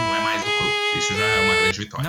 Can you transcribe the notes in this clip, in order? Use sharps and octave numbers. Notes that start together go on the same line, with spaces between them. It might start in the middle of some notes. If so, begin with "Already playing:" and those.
Already playing: E4
G#4
A4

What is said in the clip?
Não é mais o Cro. Isso já é uma grande vitória.